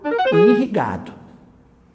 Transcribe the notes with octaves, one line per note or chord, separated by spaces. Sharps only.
D4
A#4
F#5
C5
G#4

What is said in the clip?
e irrigado.